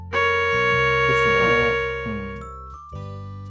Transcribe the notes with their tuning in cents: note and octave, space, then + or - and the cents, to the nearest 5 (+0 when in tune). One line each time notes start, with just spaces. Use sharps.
A#4 +0 C#5 +5